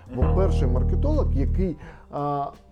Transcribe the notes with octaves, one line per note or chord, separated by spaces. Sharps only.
D#1 D#2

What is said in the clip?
Бо перший маркетолог, який а,